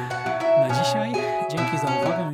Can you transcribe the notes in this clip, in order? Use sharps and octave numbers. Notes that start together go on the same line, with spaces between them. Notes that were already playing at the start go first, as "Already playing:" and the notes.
Already playing: B2
F#4 F#5
F#3 E4
E4 E5
B2 C#4 C#5
F#3 E4 G#4 G#5
B2 E4 E5
C#4 C#5
F#3 E4